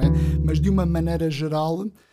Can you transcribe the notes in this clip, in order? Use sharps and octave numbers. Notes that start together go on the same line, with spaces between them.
D2 E3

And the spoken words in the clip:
é? Mas de uma maneira geral